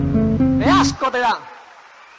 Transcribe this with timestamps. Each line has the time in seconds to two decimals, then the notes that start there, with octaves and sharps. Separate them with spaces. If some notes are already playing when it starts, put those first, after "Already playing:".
Already playing: F#1 E2 C#3
0.14 A3
0.40 C4
0.66 C#4